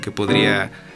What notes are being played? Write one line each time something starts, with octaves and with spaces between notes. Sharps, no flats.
D3 G3 B3